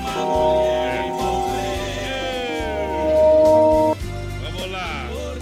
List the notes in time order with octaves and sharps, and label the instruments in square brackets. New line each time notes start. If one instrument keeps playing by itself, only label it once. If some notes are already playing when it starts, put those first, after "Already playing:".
Already playing: [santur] C4
F#4 A#4 D#5
F#3
C4 F#4
F#3
C4 F#4
C4
F4 C5
C4
F4 C5
D#4
A#4 D#5
D#4
A#4 D#5
A#3